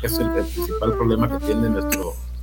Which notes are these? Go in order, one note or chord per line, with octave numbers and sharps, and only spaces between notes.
E4
F4
A4
A4
G4
F#4
D4
C#4
D4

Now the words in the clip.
Que es el principal problema que tiene nuestro